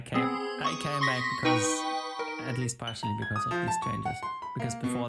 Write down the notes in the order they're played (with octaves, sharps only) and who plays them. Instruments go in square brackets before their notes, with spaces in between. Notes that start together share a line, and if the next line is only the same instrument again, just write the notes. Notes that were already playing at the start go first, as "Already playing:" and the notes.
[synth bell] B3 C4 G#4
C#6 D#6
C6 C#6 A#6 B6
D#4 B4 G5 B5 C#6
A#4
[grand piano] F#7
A#5
G#6
D#6
F3
A5
C#6
F#5
C6
B5
A#3
B2